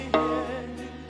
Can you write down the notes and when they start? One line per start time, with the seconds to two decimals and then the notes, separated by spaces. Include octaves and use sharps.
0.14 D#3